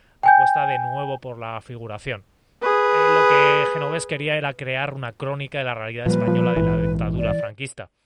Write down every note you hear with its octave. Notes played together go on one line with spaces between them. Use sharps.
G5 G#5 G6
G#4 B4
A#2 F3 G3 A#3 B4
F3
A#1 G#2 E3
D5